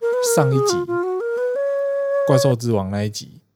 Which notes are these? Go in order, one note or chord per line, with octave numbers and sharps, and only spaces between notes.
A#4
B4
A#4
G#4
F4
F4
F#4
A#4
B4
C#5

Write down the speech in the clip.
上一集怪兽之王那一集，